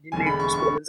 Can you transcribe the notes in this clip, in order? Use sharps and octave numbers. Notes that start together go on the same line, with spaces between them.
E1 E2 D3 G#5
B5
C#6
C#6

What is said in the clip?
de, negros, pelo menos